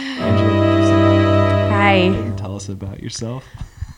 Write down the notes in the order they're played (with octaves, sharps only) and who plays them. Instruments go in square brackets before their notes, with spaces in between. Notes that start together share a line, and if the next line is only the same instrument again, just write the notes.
[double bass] G2 [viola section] E4 D#5